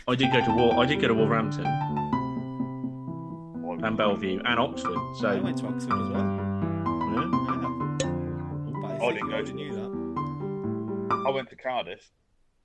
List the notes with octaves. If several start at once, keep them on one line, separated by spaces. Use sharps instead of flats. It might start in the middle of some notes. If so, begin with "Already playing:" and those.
C3 G5
A5
G5
E2 A5
G5
E2 G5
G3
D3
D3
D3 G5
A5
D2
A5
C3 B5
C3
C3
C3
E3
E3
B3
E3
A3 D6
C4
E2
C4
D6
C3 C6
B3
C3
B3
G2 D6
G2
G2
E3
E2 C6
B5
E2
D6
C3 C6
D6
E2
C6
D3 C6
F2
D3
D3
G3 B5
E5
G3
A5
E2 D6
G3
G3
E2
D3 C6
G3
A2
G3
G3 D6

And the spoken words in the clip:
I did go to War. I did go to Wolverhampton Why and Belle Vue and Oxford. So I went to Oxford as well. yeah, Yeah. But I I think didn't you already to knew that. I went to Cardiff.